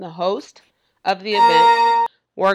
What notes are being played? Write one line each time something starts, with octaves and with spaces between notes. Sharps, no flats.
A#3 A#5